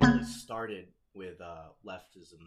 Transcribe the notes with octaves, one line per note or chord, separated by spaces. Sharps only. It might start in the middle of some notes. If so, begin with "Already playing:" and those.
A#1 C#3 A#3 B3 F#6 G#6